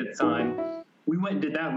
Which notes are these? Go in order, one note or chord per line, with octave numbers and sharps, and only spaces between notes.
G#2 E3 G#4
F#4
E4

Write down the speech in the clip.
at the time, we went and did that.